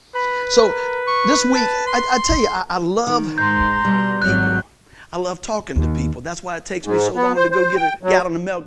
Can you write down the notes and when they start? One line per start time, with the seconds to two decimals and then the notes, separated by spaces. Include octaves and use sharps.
0.15 B4 B5
0.58 A#4
1.07 C#6
1.55 A5
1.87 C6
3.07 D#3
3.38 G#2 A#5 C6 G6
3.85 B2 G3
4.22 G#1 F#3 F#6
5.76 D#2
6.84 G#2
7.16 B3
7.36 C5
7.51 C5
7.76 G5
8.03 F#3